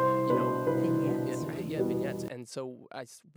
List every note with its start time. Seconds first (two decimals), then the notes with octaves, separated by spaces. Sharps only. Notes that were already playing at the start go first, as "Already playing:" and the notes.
Already playing: C2 C5
0.30 B2 B3 D4 B4
0.67 C2 B4
1.03 B2 B3 D4
1.41 E2
1.77 B2 G3 B3